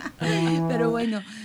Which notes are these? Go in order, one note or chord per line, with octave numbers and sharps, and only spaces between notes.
E3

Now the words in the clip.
Pero bueno,